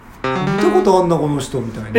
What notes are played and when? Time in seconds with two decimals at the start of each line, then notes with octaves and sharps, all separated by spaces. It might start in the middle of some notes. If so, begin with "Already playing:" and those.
0.24 C3
0.35 F#3
0.47 G3
0.58 G#3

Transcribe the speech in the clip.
見たことあんなこの人」みたいな。